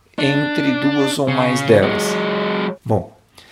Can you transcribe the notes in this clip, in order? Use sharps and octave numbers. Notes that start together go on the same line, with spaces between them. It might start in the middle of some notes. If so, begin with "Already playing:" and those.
D4
C#3
F#3 G#3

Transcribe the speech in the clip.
entre duas ou mais delas. Bom,